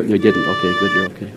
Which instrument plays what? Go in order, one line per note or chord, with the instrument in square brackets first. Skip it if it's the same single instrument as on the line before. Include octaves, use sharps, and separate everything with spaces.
[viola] D5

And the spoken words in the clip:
No, you didn't. Okay, good. You're okay.